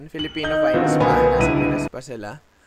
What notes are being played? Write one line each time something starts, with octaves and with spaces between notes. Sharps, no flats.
F#7
D#4 G6
D3 D#3 B3 C4 F4 F#4
B1 A#3 B3 B4 G#5 B5
C#2 D3 E4 D#7